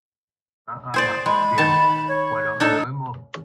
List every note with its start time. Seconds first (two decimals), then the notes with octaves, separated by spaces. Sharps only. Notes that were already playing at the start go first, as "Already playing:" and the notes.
0.94 G#4 C5 D5
1.26 G#3 B5
1.58 D#3 A5
2.08 C#5
2.60 D4 D#4 A4